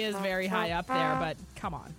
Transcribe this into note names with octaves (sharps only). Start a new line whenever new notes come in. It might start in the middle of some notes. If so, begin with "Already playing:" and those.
G3
A3
C4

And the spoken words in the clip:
is very high up there, but come on.